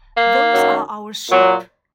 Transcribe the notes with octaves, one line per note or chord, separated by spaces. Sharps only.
A#3
F#2 D#3 F#3
A#2 F#3